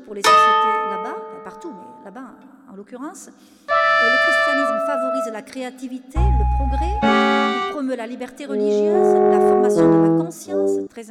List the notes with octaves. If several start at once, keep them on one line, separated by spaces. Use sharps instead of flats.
A4 D#5
D5 E5
B1 G#5
A3 C#4 G4 F#5
G#3
F#4
E3
G2 G3